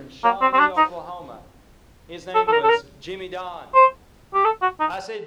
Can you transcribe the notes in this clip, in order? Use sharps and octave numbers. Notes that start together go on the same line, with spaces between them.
A#3
C4
C4
D4
D#4
A4
A4
A#4
A4
A#4
C5
G4
A4
F#4
D#4